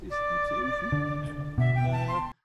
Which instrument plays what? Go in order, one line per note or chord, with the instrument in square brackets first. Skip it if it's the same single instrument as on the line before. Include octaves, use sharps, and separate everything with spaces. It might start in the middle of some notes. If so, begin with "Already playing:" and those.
[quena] D5
[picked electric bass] D3
[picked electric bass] B2 [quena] E5
[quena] G5
A5
C6